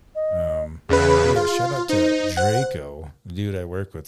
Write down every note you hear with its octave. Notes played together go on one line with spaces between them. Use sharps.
D#5
E2 C#3 G#4 B4
F4
D#4 C5
C5 F#5